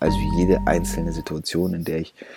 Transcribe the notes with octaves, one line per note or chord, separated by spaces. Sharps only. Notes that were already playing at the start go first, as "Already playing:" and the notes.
F#1 G3 A#5